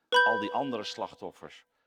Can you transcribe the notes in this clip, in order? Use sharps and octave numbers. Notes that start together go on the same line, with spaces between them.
B4 B5 G6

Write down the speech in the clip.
al die andere slachtoffers